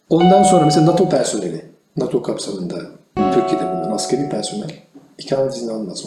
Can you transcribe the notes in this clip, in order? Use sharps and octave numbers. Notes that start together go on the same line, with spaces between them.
F#5
F#4 C#5 E5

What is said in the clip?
Ondan sonra mesela NATO personeli, NATO kapsamında Türkiye'de bulunan askeri personel ikamet izni almaz.